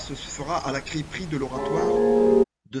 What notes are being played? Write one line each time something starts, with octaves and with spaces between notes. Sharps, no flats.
C#3 E5 A5 C6
F3 A#3 A5
A#3 G#5
G3 G#4 C5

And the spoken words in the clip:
se fera à la crêperie de l'oratoire de